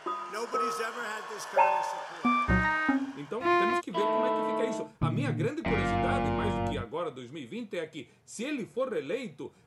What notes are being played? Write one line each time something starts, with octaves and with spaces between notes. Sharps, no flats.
F4 D#6
A#4 C#6
C#5 D5 G5 A5 A#5 C6
B3 D6
C2 A#2 F#3 D#4
A#5 A#6
C4 C#4
F4
D#3 A3 E4 B5
A#2 D3 D#3
G1 F#2 A#2